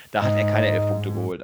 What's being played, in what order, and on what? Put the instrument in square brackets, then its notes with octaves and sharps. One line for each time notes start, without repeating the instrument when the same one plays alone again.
[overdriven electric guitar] G#2 [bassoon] D#4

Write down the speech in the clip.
Da hat er keine elf Punkte geholt.